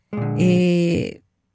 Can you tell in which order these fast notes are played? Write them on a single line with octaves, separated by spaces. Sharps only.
G#3 A#2 D3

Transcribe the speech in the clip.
Eh,